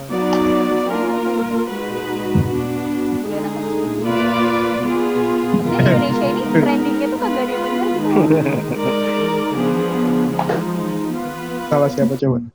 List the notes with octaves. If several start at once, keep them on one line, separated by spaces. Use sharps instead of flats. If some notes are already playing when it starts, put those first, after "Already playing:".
F#3 B3 D#4 F#4 D5
A#3 F4 A#4
G#3 D#4 F#4 B4
B3 D4 F#4
D3 G#3 D#4 G#4
A#3 F4 B4 D5
B3 F4 G#4
G#3 B3 F4 A#4
G#3 B3 D#4 A#4
G#3 B3 F4 B4
D#3 G#3 D#4
G#3 D#4 A#4 D5
F3 B3 D4 G#4
F3 G#3 D#4
B3 F4 B4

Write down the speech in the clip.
ya bisa ya orang kayak gitu eh, bully anak kecil. Bully kecil tukang maksudnya Indonesia ini trendingnya tuh kagak ada yang bener gitu loh. Iya trendingnya tuh orang-orang bodoh anjing yang trending. Salah siapa coba?